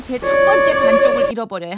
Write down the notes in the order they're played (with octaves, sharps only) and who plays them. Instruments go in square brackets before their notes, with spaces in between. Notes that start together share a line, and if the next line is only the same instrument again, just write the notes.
[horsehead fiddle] C#5 D5